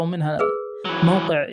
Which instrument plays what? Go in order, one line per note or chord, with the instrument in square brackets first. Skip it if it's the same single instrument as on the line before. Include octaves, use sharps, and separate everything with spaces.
[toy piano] G#4 A#4 B4
[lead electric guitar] E3 F#3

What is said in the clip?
ومنها موقع